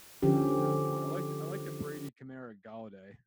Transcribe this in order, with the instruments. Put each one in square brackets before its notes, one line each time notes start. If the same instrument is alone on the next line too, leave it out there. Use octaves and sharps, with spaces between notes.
[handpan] D3 F3 C#4 G4